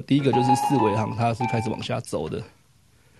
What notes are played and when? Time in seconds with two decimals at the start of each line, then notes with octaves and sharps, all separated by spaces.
0.18 C#4 F4 A#4
0.33 G#5 A#5
0.48 G#5 A#5
0.63 G#5 A#5
0.79 A5 B5
1.40 G5 A5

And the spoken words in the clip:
第一个就是四维行，它是开始往下走的，